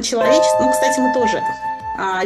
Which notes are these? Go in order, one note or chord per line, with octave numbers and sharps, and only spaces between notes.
C5 D#5 A5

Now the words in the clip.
человечество. Ну, кстати, мы тоже а